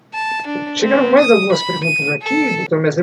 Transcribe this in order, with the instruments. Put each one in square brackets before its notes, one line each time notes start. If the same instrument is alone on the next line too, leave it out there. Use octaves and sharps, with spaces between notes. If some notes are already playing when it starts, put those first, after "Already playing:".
[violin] A5
D4
C4
D#6
B5
D#7
A4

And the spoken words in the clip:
Chegaram mais algumas perguntas aqui, doutor Mestre.